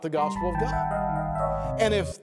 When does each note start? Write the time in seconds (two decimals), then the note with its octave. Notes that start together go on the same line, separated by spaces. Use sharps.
0.17 G3 A#5 C6
0.35 G#1 A5 B5
0.54 D#3 G5 A5
0.73 G#1 E5 F#5
0.91 G3 D#5 F5
1.09 D#3
1.15 D#5 F5
1.28 G#1
1.35 E5
1.40 C#5 D#5
1.46 G#2
1.64 C3
1.83 E2